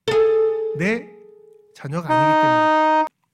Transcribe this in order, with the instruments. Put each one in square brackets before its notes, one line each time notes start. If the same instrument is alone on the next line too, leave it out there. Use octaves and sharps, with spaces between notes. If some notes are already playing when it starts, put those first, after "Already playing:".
[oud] G#4 A4
[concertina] D#4